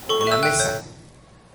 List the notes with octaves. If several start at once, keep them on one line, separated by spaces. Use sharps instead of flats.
A4 C#6
C#6
E5 E6
G5 F#6
C#5 G6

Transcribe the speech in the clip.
en la mesa.